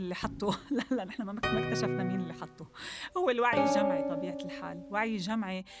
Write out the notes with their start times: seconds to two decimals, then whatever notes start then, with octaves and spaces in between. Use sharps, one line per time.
0.23 C#4
1.43 B2 D#3 F#4 D#5
3.53 C#4 D4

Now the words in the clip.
اللي حطه. لا لا نحن ما اكتشفنا مين اللي حطه. هو الوعي الجمعي طبيعة الحال. وعي جمعي